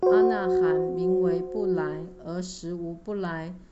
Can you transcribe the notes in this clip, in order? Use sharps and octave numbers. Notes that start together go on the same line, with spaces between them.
F#4 C5